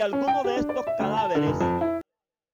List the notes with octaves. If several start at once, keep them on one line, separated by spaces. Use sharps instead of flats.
C#4
G5
G4
D4
D5
E5
D2
A5
D3
F1
F2
E4